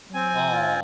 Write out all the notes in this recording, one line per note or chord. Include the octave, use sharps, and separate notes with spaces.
C4 G#5
F4